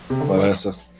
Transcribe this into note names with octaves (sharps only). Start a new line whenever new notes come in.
C3
D3